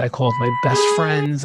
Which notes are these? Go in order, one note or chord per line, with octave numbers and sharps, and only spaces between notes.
B5
G#4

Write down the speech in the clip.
I called my best friends.